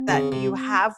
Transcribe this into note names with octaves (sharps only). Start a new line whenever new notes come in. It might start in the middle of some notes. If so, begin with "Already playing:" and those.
Already playing: C4
D3
C#3
C3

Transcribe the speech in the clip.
that you have